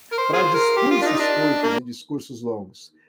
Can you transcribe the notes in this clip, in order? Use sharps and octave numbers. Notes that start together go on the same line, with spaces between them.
A#4
C5
F4 G#4 C5
A#4
G4
F4
D4
D#4
D4
A#3